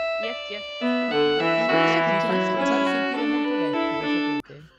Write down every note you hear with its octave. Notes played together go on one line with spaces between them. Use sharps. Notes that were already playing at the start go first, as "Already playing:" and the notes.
Already playing: E5
D5
B3 E5
D3 F#5
E3 E5
E3 F#4
E4
F#3
C#4
F#4
D4 A4
B4
E4 A4
D4